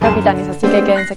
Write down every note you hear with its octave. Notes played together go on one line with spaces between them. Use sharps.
C2 F#2 G#4 A5 C6 E7
F#2
D3
G#3 A3 B3 C4 D4 G4
F#6 A#6 C7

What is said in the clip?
Capitanes, así que quédense